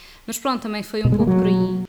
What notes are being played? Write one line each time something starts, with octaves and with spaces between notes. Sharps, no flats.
B2
G#3
A#3
F#3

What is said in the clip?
Mas pronto, também foi um pouco por aí.